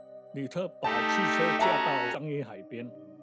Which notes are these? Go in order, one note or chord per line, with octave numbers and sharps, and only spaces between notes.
A3 D#4 G4 A5
C#4 F#4 E5 A5 A#5